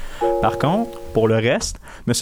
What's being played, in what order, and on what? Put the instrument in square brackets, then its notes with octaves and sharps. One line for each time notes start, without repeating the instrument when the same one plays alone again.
[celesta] F4 A#4 C#5 G#5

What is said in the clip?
Par contre, pour le reste, M.